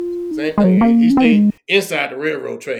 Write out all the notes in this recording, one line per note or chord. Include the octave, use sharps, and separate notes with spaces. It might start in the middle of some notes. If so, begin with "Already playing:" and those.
Already playing: F4
D#4
G#3
F#3
G#3
A#3
C#4
C4
A#3
G#3